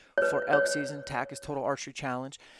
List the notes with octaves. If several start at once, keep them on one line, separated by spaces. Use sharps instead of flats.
C#5
B4
C#5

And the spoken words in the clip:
for elk season. TAC is total archery challenge.